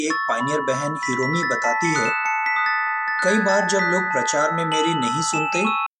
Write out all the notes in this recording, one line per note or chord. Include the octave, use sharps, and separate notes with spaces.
C#6 E6 A6
B5
E6
B5 B6
B6
E6
A6
A5 B6
C#7
D#6 F#6
E7
A5 C#7
B6
D#6 F#6
A6
A5
A6
D#6 F#6
G#6
A5 A6
D#6 F#6 B6
A5
E6
A5 F#7
E6
G#5 E7
D#7
C#6 E6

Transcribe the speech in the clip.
एक पाइनियर बहन हिरोमी बताती है, कई बार जब लोग प्रचार में मेरी नहीं सुनते